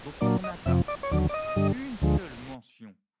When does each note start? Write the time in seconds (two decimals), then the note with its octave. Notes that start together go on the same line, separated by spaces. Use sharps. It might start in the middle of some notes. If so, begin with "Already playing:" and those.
0.21 A#2 F#3 A#3 D4 D5
0.44 D#5
0.66 F2 C3 F3 E5
0.88 D5
1.03 C#5
1.11 D#2 D3 F#3 D5
1.29 D5
1.34 D#5
1.56 G2 D3 G3
2.02 D2 D3 F3 G#3